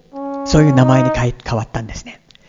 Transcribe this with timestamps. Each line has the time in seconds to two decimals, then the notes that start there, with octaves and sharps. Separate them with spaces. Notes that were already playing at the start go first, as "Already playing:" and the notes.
0.14 C#4
0.78 D#4